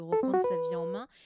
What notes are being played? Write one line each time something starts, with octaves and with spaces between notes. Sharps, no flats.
A4
C4
F#4
B4